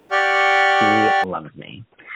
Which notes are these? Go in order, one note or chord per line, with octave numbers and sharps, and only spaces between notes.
G4 D5 F#5 G5 C#6 F6